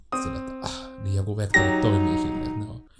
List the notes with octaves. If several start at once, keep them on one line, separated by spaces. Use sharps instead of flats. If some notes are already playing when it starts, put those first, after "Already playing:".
C4 D#6
F#3 D#4 G4 A#6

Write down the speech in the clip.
Sille, että ah, niin joku vektorit toimii silleen, että ne on